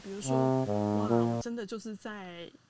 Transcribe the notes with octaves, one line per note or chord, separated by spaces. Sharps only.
C3
G#2
A#2